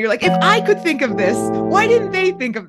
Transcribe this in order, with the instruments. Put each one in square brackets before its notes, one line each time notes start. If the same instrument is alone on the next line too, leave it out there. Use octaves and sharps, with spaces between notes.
[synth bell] F3 A3 [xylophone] C#5 F#5 F#7
[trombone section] B1 G4 [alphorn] A2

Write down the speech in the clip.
you're like if i could think of this why didn't they think of